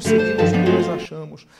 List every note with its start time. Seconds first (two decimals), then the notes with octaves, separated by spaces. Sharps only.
0.05 D3 G3 A3
0.18 C5 A5
0.38 G2 D#3 F3 A4 B4 A5
0.53 F3 B3 D4
0.66 F#3 G#3 A3 C4 F4 F#4
0.79 F4